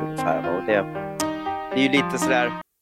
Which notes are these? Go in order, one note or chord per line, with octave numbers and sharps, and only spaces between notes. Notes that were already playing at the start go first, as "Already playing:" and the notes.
Already playing: D#3
C4
F4
D#3
G3
D#4
G4
G3
F3
D#4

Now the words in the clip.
ungefär. Va? Och det, det är ju lite sådär,